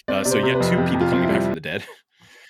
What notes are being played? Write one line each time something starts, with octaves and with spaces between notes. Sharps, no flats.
C4 D5
C3 D5
C5
C3
B4
F2
F2 G4
F2
F4
C4
E4
G3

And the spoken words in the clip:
Uh, so yet two people coming back from the dead.